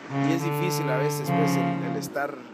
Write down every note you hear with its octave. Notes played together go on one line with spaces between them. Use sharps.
C#3
D3
C#3 F3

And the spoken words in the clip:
y es difícil a veces pues el, el estar,